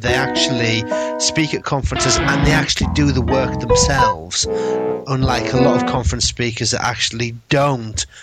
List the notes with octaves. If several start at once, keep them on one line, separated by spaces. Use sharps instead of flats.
B3 D#4 F#4
E4
B4 D#5 B5
F4 E5
C#3 E3
B1 E2 G#3
C2 F2 B2 D#4 A4
F1 D2 B4
C5 B5
B1 G#2 A4
E2 A2
A#2 F3 G3 B3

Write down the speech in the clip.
They actually speak at conferences and they actually do the work themselves unlike a lot of conference speakers that actually don't